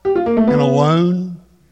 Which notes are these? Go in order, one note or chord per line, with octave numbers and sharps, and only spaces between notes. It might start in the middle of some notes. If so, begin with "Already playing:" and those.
G4
F4
A#3
A3
B3